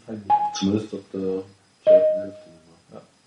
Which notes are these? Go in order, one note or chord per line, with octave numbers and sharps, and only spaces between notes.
G#5
D#5